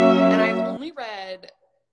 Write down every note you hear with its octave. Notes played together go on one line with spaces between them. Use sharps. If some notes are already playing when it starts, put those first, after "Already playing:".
Already playing: F#3 A#3 C#4 E5